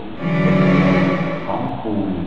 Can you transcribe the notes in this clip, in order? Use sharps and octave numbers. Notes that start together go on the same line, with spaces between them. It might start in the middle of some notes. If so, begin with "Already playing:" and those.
D3 E3 F#3 C#4 D5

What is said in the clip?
อย่างเดียวของกู